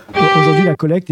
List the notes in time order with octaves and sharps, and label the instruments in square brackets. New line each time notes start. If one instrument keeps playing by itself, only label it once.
[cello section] G4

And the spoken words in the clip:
Aujourd'hui, la collecte